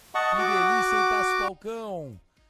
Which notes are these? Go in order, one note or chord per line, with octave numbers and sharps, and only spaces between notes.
D#5 F#5 A5 C#6
F#4 D6